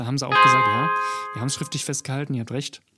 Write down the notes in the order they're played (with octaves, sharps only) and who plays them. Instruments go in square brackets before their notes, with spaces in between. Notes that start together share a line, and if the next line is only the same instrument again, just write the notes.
[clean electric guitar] G#4 C5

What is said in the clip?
Da haben sie auch gesagt, ja, wir haben es schriftlich festgehalten, ihr habt recht.